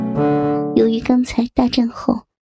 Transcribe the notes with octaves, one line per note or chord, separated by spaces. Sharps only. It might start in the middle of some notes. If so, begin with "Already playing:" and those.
Already playing: B2 F#3 A3 C#4
D3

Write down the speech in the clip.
由于刚才大战后